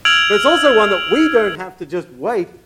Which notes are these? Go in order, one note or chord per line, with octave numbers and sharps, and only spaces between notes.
E6 F6 G#6 D7 F7 F#7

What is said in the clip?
But it's also one that we don't have to just wait